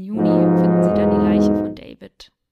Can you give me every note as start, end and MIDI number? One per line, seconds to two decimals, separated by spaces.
0.16 1.71 35
0.16 1.71 44
0.16 0.89 53
0.16 1.71 63
0.90 1.54 40
0.90 1.54 56